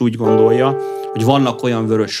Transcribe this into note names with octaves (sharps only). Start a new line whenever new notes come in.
G4 A4 D5